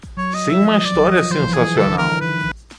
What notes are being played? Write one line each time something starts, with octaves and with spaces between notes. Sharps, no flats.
F#3 C#5
D#5
F3 E5
D#5
F#3 D5
F3 D#5
E3 C5
E3 G#4
D3 A4
E3 A#4
D#3 B4